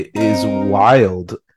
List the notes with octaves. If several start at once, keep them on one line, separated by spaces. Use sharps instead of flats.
C4 D#4 A#4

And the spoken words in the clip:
is wild,